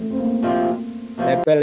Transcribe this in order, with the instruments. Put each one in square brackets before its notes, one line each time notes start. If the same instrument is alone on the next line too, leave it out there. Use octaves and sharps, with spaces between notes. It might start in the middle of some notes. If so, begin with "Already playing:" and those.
Already playing: [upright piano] A3
C4
A#3
[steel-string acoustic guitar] D2 C3 F3 C4 F4
D2 C3 F3 C4 F4